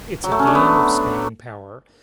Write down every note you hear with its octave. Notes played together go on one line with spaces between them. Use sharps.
F#3
A3
C#4
D4
B3